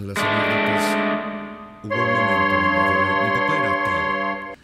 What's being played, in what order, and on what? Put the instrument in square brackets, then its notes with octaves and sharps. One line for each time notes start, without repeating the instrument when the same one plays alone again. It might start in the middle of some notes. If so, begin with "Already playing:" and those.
[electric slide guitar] G#3 A3 D4
[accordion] G2 C#5 C6